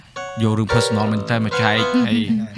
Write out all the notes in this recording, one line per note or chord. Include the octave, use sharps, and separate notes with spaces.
C#5 F#5
G4 A#4 B4 C#5 D5
A1
B4 C5 F5 F#5 G#5
B3 F4 E5 F#5 G#5